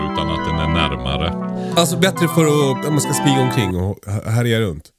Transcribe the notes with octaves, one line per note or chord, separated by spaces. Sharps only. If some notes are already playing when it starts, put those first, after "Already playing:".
Already playing: G3 C6
E4
B5
A2
B3
G3
E4
F#3
B2
B2
A3
F#3
B2
E3
C3
C3
B3 C6
E3 D6
C6
C3
G3 B5
E4
B2
C4 A5
G5
G3 A5
E4
B2